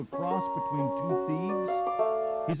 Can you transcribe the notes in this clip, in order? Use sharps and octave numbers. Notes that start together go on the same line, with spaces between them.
C#4
A#4
C#4
F#4
D5
F5
D6
A3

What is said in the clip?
a cross between two thieves. His